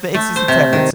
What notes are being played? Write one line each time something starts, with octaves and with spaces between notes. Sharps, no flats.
A3
C5
C3
D#3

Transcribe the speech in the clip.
the ecstasy tablets.